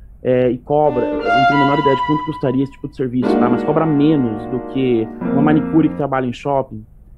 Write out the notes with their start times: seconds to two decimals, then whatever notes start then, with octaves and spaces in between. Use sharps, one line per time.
0.85 D4
1.22 F5
1.55 B5
3.22 G#3 A#3 D4 D#4 F4 F#4
5.21 F2 A#3